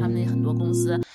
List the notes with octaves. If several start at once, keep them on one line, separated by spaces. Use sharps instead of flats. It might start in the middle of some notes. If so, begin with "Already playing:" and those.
Already playing: A#2 G3
C4
F4